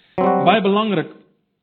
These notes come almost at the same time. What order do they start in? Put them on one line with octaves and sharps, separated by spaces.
F#3 C4 G3 F#4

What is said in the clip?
En baie belangrik